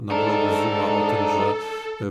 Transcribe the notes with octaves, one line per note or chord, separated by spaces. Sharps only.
G#2 D4 D#4 A4 A#4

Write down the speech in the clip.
na blogu Zuma o tym, że e,